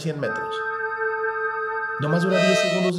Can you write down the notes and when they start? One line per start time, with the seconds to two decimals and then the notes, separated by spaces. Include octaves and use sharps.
0.23 A4 D#6 G6
2.31 D#5 E5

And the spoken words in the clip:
100 metros. Nomás dura 10 segundos